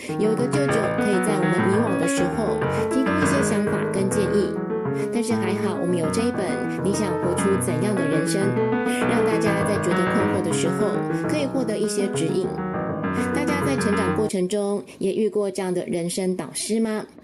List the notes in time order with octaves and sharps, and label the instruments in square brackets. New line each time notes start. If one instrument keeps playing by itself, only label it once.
[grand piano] D#3
F#3
C#3
C#3
A1
A1
B3
F#3
D#3
F#3
A2
A1
C#4
C#4
D#2
D#2
A3
F#1
A3
E4
F#2
G#1
G#3
G#3
G#1
A3
B2
E2
G#3
E3
F#3
A3
C#3
G#3
A3
A2
G#3
G#3
C#4
B2
F#2
B3
A1
B3
E3
F#1
D#4
A4
F#1
F#2
B2
B2
B2
C#4
E3
E3
B2
A3
B3
B3
B1
A3
E3
A1
G#1
G#1
F#3
A1
G#2
G#2
C#3
F#3
G#3
D#3
E3
B1
B1
E3
G#3
G#3
B3
C#3
F#3
D#2
F#3
A1
G#1
F#2
B3
E3
F#2
C#3
F#2
F#2
D#3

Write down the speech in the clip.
有一个舅舅可以在我们迷惘的时候提供一些想法跟建议，但是还好我们有这一本《你想活出怎样的人生》，让大家在觉得困惑的时候可以获得一些指引。大家在成长过程中也遇过这样的人生导师吗？